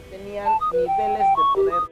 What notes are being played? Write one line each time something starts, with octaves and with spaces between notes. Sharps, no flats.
A5
D#6
B4
G5
G5
C#6
G4
D#6